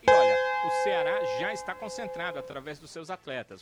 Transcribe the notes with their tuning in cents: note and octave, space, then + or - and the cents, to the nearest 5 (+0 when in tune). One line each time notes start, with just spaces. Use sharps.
C5 -30 G#5 +0